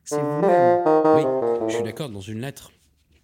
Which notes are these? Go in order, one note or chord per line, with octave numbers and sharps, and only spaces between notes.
D3
G3
F3
D#3
D#3
C3
A#2
A2
A#2